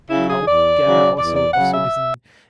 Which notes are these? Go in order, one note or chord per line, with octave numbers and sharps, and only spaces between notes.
C#3 F#3 E4
G#4
E2 D5
C#3
F#3
E2 D5
D5
C#3 F#3 F#5
E5